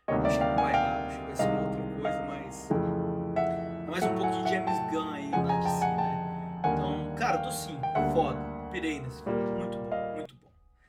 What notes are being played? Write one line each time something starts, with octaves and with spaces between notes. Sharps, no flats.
D2 C3 D#3 G3 A#3 C#5 D#5
D5 E5
F5 G5
F#5 G#5
F5 G5
C2 C3 D#3 G#3 D#5 F5
D#5 F5
F2 C#3 E3 A3
E5 F#5
A2 F#3 A3 E5 F#5
F#5 G#5
E5 F#5
G5 A5
F2 C#3 F3 F#5 G#5
G#5 A#5
G5 A5
F#5 G#5
G5 A5
D#2 D3 G3 A#3 F#5 G#5
F5 G5
G5
D2 D3 G3 A#3 E5 F#5
A#2 G3 A#3
D#5 F5